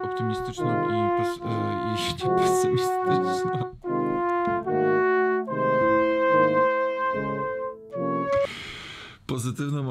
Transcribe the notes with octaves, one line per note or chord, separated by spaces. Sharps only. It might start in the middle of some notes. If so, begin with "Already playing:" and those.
Already playing: F#4
C3 D#3 G#3 F4
D#3 G#3 C4 F4
C3 F3 G#3 F#4
G#2 F#3 C#4
C3 D#3 G#3 C4 D#4 F4
G#2 D#3 A#3 F#4
C3 D#3 G#3 C5
G#2 D#3 A#3
C#3 G#3 C#4
C3 F3 A#3 C#4 C#5